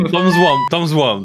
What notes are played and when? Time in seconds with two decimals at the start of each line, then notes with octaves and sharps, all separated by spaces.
0.15 C#5
0.32 A5
0.50 B5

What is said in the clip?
Tą złą, tą złą.